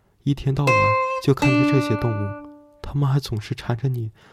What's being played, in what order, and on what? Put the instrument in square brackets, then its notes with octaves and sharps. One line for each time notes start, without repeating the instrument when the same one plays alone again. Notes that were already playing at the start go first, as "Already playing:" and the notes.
[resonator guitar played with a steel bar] C5
D4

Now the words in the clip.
一天到晚就看见这些动物，他们还总是缠着你，